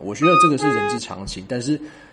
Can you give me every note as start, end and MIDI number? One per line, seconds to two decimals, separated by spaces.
0.23 0.45 87
0.60 0.94 68